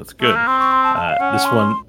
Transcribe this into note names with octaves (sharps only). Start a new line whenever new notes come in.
A3
A#3
C4 C6
C#6
C6
A5
A5
F5
C#4 F#5
F#5
C6
C6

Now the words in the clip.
that's good. Uh, this one,